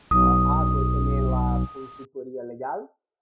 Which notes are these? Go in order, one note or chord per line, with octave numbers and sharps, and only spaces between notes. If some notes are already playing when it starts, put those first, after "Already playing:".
B1 D#6